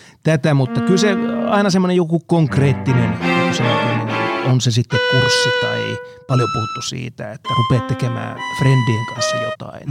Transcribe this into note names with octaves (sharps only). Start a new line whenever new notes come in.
A#3
G2 B2
F2 F3 G#3 A#3
F3 F#3 C4 F4 G4 C5
D#3 G#3 A3 C#4 D4
C#4 E4 F4 G4 A4
B4
E6
C6
C4
B5
D#5